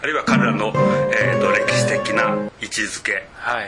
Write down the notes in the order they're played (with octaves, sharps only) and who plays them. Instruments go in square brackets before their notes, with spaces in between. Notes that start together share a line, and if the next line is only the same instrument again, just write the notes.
[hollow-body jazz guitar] D3 G3 A#3
D3 G3 A#3 C5
B2 C#5
G#3
C#5
C5
C#5
B2 G#3 D5
C#5
D#3 G#3 C5